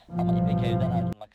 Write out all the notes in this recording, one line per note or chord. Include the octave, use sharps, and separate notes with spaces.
A1 G2 B2 F3